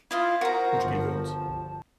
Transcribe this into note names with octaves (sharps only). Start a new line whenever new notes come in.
E4 F4 D#5 F5
F#4 A#4 C5 A#5
G1 F3
A5